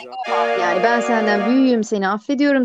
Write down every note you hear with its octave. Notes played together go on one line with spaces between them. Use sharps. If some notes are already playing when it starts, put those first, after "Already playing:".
A#3 F#4 D5 D#5 F5 G#5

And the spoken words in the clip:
Ego var. Yani ben senden büyüğüm, seni affediyorum.